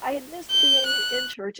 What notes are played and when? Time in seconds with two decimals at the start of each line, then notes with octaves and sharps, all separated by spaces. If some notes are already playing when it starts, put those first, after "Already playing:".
0.51 G6
0.86 F#6